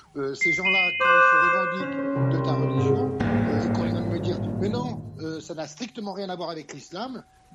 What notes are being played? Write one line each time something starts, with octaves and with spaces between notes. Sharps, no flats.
C7
D#7 F#7
C5 D6 F#6
C#4
C5
C2
C6
C4
C5
G#2
D#1 G#1 A2 A#3